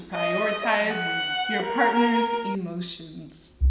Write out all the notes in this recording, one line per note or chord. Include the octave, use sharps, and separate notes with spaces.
D#5
F#5
A#4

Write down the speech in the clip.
prioritize mm-hmm. your partner's emotions.